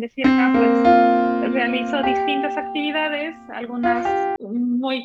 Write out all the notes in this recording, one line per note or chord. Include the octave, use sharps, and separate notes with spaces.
C4
A#3
F4
G4
F4
G4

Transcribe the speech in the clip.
decir, ah, pues realizo distintas actividades, algunas muy